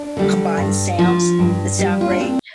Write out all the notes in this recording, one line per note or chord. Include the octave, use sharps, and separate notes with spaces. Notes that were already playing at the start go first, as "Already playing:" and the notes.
Already playing: D4
D3 G3
G2
F3
G2
G3
F4
D4
C4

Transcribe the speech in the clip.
combine the sounds that sound great.